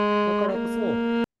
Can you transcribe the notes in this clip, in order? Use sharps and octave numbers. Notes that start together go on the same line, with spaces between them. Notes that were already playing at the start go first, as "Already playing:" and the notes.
Already playing: G#3
A#3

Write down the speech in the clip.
だからこそ、